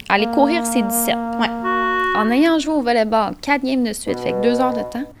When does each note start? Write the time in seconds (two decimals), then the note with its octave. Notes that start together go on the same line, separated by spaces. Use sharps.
0.17 A#3
1.64 F#4
4.07 B2